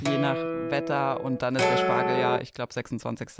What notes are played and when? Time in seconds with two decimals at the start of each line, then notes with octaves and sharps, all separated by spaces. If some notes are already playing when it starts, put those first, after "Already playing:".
0.05 E3
1.59 F#3 G#3 A4